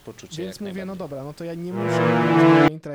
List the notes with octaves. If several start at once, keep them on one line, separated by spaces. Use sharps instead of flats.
A#2 E3
D3 E3